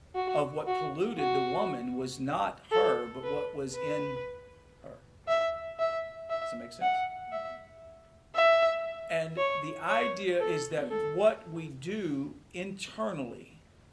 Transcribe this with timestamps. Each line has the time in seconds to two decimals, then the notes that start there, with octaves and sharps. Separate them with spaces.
0.15 F#4
0.67 F#4
1.18 F#4
2.72 A4
3.23 B4
3.74 B4
5.28 E5
5.79 E5
6.30 E5
6.82 F#5
7.32 E5
8.35 E5
9.37 C#5
9.88 C#5
10.40 A4
10.91 A4